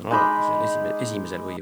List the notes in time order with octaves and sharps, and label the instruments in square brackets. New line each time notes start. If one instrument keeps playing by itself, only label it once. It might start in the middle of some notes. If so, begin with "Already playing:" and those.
[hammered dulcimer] G#3 D#4 B5 D6